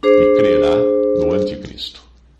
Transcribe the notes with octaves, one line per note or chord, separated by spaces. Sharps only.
D4 G#4 C5